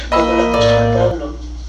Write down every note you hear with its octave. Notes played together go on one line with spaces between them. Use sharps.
A#3 D#5 B5 E6
A2 D5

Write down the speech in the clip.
Cuando el apóstol Pablo